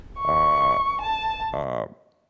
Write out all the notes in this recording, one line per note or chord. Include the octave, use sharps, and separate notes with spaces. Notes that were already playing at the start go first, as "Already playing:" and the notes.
C#6
A5